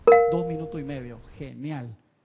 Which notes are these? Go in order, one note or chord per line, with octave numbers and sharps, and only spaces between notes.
A#4 F5